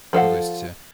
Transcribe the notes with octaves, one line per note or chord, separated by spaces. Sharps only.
F3 A4 F5 F#5